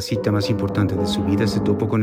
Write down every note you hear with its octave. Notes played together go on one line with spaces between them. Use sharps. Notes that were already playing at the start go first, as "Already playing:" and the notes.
Already playing: A#4 B4
C5
F#3 B4
G2 B4
G#1
G#4
G#3 A4
G4
G2
A#4
A4
G#1 G4
G#4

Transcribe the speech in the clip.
cita más importante de su vida, se topó con